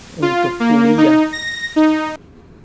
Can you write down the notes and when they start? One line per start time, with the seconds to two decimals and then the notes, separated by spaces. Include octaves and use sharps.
0.22 F4
0.60 A#3
0.98 D#4
1.33 A#6
1.76 D#4